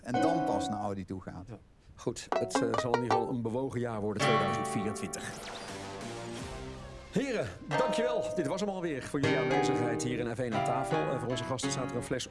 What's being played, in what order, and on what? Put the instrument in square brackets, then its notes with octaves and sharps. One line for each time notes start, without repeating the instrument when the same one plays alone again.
[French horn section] E3 C#4 [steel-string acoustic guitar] D#4 B4 C5 [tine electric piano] F#5
[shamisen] F#3 E5
C#4 C5
D5 D#5
A#4
G4 A4
[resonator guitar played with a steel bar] C#3 G3 A3 F#4 G4
[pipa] E3 F3 D#4
[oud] D#3 G3 D4
[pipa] B3 G#4
[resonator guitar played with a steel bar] A#2 C#3 E4 G4 D5 F5
D#3 F#4 G#5
B2 E4
C#3 F#3 C#4 G#4